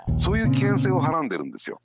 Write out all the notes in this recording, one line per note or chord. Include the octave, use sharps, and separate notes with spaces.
A#1 D#2
A#2 C#3 C4